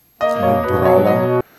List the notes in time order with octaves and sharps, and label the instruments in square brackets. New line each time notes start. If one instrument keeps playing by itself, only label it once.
[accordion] A#3 [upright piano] D#5
[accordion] B2 [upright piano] C#5
[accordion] B2 [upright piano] B4
[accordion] F#3 [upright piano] C#5
[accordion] B2 [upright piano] D#5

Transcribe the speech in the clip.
en het brallen